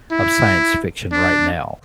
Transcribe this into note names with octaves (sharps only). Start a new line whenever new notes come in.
E4
D4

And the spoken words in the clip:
of science fiction right now?